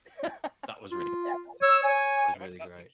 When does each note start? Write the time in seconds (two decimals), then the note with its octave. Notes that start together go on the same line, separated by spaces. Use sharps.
0.91 F4
1.62 C#5 E6
1.83 C#5 G#5